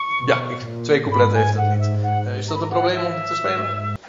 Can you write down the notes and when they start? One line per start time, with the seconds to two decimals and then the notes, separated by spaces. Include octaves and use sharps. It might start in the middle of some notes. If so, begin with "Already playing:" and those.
Already playing: C#6
0.19 B2
0.65 A#2
1.11 G#2 B5
1.34 G#5
1.57 F#5
1.79 E5
2.02 F#5
2.48 A#5
2.55 B5
2.62 A#5
2.70 F#5
2.93 E5
3.38 G#2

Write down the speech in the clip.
Ja, ik, twee coupletten heeft het lied. Uh, is dat een probleem om te spelen?